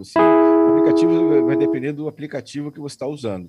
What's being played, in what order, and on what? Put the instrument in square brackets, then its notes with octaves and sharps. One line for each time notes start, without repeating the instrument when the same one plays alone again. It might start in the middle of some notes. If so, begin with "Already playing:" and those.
[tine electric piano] E4 G#4